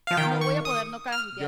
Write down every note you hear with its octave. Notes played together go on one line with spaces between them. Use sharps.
F3 F5
D#3 G5
C#6
D#6
F6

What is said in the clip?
no voy a poder no carajitear.